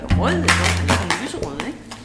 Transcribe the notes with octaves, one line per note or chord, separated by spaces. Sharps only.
F2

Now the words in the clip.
rød, ikke? også? Den er sådan lyserød, ikke?